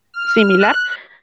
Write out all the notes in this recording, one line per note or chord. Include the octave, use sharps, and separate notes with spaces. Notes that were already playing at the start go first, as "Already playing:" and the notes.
F6
F#6